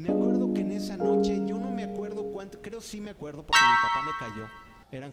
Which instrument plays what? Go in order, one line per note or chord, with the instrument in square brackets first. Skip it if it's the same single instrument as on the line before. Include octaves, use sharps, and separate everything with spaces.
[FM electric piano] G3 B3 D4 F4 G#4 D#5
G3 C#4 G#4 A#4 F5
[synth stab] A#5 C#6 E6 G6 B6